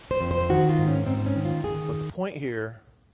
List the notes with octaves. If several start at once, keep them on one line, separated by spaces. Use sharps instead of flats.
C5
F2
C5
D#3 F#4
F4
G#2
C#4
G#2 C4
C#4
D#3
F4
D#3 G#4